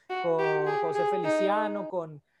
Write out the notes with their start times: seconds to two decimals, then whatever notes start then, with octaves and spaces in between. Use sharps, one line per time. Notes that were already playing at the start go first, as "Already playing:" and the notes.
0.10 F#4
0.39 G4
0.67 G#4
0.95 G#4
1.24 D#4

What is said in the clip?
con José Feliciano, con,